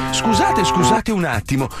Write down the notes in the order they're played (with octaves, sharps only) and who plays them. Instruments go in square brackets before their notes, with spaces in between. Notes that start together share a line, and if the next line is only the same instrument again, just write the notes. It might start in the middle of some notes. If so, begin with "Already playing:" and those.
Already playing: [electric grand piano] C3
[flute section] A5
C#6
[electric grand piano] B2 [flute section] A5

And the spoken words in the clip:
Scusate, scusate un attimo.